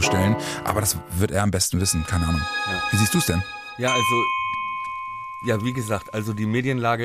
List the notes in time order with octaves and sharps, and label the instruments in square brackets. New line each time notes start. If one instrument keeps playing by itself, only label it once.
[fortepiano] D3 F3 D#5 F#5 B5
[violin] G#5 D#6
[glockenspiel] C6 C#7 D#7 G7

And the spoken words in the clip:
stellen? Aber das wird er am besten wissen, keine Ahnung. Ja. Wie siehst du es denn? Ja, also, ja, wie gesagt, also die Medienlage